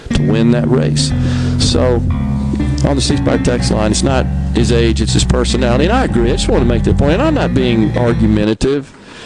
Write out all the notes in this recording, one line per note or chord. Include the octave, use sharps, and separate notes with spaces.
D2 D3 A#3
D2 D3
C4
F1 F2 C3 B3
F1 F2 C3
C#2 C3
C#2 C3 D4
B1 A#2 C#4
C4
B1 A#2 F#3
C#2 C#3
C#2 C#3
B1 B2
A3
B1 B2 G#3
F#1 F2 C#3
F#1 F2 C#3 G3
A#1 A#2 F3
E3
F3
A#1 A#2 G3
G#3
D3
E3
B1 A2 E3